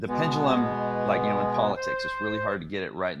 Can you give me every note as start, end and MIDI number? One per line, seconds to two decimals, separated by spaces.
0.08 1.72 47
0.08 1.72 56
0.08 1.72 59
1.77 2.54 72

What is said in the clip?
The pendulum Like, you know, in politics, it's really hard to get it right in